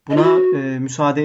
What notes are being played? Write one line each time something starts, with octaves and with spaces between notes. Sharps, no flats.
D#5
F4
F#4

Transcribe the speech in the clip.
buna e, müsaade